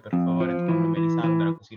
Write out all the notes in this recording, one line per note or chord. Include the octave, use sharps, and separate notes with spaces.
F2
F3
E3
E3
E3